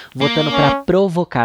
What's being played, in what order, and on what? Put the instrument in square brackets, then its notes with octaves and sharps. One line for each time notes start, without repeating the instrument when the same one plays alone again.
[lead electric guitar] A#3
[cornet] C#4